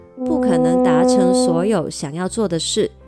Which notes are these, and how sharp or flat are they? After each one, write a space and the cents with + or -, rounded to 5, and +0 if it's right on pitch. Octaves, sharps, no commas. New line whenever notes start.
B3 +35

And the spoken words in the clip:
不可能达成所有想要做的事，